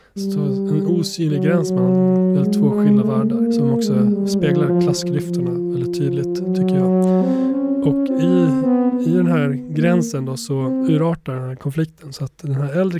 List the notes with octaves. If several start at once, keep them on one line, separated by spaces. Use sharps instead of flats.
G3
F#3
F#3
G#3
G#3
A3
A#3
G#3
G3
F3
F3
F3
F3
F#3
C4
C#4
C4
B3
B3
A#3
C4